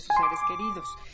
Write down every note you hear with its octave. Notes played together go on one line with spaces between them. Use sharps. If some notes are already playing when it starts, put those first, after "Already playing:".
G#5
C6
D6